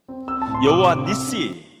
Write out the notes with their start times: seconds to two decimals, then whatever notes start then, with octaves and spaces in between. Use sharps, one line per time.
0.08 C4
0.28 C4 E6
0.42 A5
0.47 A2
0.54 C6
0.67 C3 D6
0.86 C4
1.06 C4 E6
1.26 D3